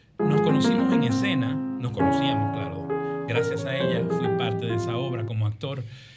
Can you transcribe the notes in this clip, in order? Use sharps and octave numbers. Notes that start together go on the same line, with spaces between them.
G#2 F3 G#4
G#4
C4
A#3
C4
A#3
C4
E2 C#3 E3 C#4
G#4
A#4
C#5
C#5
F2 C3 E3 G3 C5
A#4
G#4
G4
F4